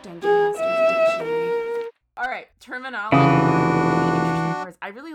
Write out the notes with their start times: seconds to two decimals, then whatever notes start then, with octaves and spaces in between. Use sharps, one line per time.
0.23 G#4
0.58 E5
1.23 A#4
3.12 F1 C#3 E3 D4 F#4 D#6